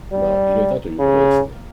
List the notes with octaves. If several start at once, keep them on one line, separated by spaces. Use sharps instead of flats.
G3
C#3